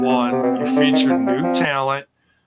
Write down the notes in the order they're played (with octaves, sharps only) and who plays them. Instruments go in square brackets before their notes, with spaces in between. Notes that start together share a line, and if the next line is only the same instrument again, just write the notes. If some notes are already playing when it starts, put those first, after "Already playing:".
Already playing: [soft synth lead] B3
[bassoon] C3
C3
[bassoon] B2 [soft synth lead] C4
[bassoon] D3 [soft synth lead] B3
[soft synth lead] C4
[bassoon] D3
D#3
F3
G3
F3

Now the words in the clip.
won you featured new talent